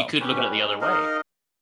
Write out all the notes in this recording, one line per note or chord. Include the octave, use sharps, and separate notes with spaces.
C#4 G4 B4
G#3
D#4 A#4 D#5 F5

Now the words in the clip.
you could look no. at it the other way.